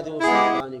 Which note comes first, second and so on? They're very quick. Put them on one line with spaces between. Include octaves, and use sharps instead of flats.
E4 G#4 B3 G#3 G4